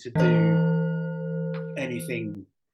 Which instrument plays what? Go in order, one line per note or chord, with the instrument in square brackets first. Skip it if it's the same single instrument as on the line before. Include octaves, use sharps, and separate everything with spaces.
[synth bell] E3 C5